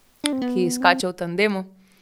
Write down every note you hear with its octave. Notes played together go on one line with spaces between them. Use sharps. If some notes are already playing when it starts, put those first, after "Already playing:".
D4
C4
B3
C4